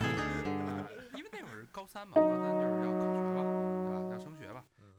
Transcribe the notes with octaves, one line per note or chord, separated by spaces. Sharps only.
A2 C3 E3 G#4 A4
D2 D4 D#4 G#4
G2 D3
F#3 D#4